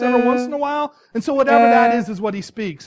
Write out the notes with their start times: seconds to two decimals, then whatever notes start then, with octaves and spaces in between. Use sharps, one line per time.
0.01 B3
1.49 A#3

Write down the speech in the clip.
every once in a while. And so whatever that is, is what he speaks.